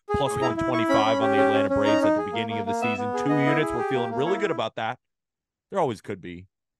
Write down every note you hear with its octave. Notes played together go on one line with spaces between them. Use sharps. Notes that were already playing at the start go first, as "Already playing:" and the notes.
G#4
G#4
E4 A#5
E4
E4 C#6
C#4 B5
C#4
G4
C#4
C#4
C#4
D#4 A#5
D#4
G#4
A#3
A#3
A#3
B3 E5
B3
G#4
B3 D#5
E4
G#4
G4
A#3
A#3
E4 C#5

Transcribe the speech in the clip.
plus oh, yeah. 125 on the Atlanta Braves at the beginning of the season. Two units. We're feeling really good about that. There always could be.